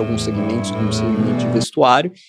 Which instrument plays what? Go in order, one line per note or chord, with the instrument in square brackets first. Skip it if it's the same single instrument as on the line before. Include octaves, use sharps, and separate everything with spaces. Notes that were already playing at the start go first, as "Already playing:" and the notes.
Already playing: [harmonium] E2 [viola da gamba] A2
[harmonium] E3
[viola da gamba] G2 [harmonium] E4
[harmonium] E4
[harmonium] E2 [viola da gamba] A2
[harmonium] A3
[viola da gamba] B2 [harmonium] E3
[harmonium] G3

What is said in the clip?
alguns segmentos como o segmento de vestuário,